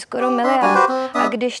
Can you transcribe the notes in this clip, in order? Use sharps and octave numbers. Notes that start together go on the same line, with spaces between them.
G4
D4 E5 C6
G3 D4 F#4 G#5
F#4 G4 B4 C5
C4
B3 D4 E5 D#6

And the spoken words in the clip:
skoro miliardu. A když